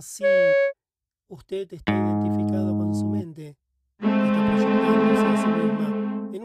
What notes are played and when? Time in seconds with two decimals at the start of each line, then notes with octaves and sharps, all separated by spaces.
0.23 C#5
1.88 G#2
4.01 G#3 A3 C4